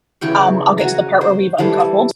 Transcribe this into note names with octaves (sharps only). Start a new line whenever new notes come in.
C#3 E3 G5 C#6
F#4 G#5 A#5
C5
E3 G3 A4 C5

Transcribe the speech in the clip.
um, I'll get to the part where we've uncoupled.